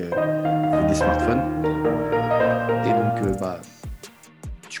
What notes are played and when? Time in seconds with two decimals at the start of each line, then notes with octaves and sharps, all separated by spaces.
0.12 C5
0.16 D#3 D#5
0.45 D#3 F5
0.63 F5
0.73 D#2 D#5
1.01 D#2 C5
1.22 F4
1.29 D#2
1.57 D#3
1.64 A#4
1.84 A#1 A#4
2.12 A#2 A#4
2.31 D#5
2.40 A#2 C5
2.69 A#2 A#4
2.89 F4
2.97 A#2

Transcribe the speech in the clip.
euh, et des smartphones. Et donc, euh, bah, tu